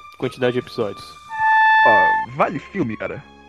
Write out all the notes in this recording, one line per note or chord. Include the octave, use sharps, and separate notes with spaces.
A5